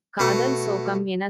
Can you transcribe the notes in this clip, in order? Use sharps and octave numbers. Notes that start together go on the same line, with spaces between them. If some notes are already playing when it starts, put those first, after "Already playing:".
B2 A3 F#5